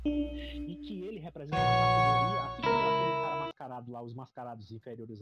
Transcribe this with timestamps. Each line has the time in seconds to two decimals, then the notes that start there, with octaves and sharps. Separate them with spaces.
0.05 D4
1.52 A#1 E3 F#4 C#5 C#6
2.63 C#2 E4 A#4